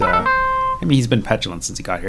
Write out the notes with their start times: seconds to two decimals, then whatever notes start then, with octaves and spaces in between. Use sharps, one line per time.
0.01 A4
0.07 B4
0.13 A4
0.19 A#3
0.26 C5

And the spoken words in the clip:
Uh, I mean, he's been petulant since he got here.